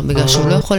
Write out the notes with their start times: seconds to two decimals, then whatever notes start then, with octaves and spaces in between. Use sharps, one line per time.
0.10 A#2
0.15 C3
0.34 D3